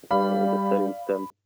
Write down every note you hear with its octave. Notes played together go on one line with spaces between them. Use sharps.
G3 D5 F5 B5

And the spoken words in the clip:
de szerintem